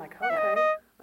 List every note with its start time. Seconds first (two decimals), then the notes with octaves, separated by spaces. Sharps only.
0.22 F#5
0.30 E5
0.37 D#5
0.56 D#5